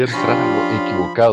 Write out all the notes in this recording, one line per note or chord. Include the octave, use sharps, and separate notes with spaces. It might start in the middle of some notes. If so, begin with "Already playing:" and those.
F3 C#4 D4 F4 G4 B5